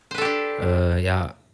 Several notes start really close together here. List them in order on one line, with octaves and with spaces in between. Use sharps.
C5 B4 A4 G4 D4